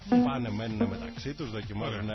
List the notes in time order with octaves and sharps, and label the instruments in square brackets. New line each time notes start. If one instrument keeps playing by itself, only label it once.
[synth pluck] B3
A#3